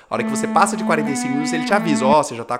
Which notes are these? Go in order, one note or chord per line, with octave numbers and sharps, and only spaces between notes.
A3
A3
B3
A3